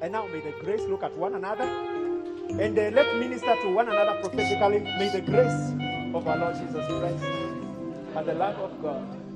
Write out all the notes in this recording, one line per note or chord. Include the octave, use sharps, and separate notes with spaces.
A#4
G#4
A#4
B4
D#5
F#5
F#5
F5
F#5
F5
D#5
C#5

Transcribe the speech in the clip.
And now may the grace look at one another and uh, let minister to one another prophetically. May the grace of our Lord Jesus Christ and the love of God